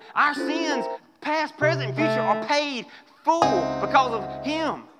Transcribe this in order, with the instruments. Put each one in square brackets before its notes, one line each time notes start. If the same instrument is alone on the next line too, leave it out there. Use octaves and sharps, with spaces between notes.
[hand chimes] F#6 A6
C#4 D4 E4 F4 A4 C5
A#4 C5 E5 G5 A#5
[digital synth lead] C3
[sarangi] A3
[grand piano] C#2 C4 D#4 [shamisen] G#4 [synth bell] D#5 E5 F#5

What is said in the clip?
Our sins, past, present, and future, are paid full because of him